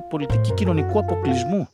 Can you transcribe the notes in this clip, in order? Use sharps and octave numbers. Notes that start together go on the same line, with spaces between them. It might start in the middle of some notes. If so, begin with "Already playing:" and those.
Already playing: F4
A#4
A2 C5
F#2 A#4
A4
F#4
F4
A4
F#4
F4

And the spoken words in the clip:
πολιτική κοινωνικού αποκλεισμού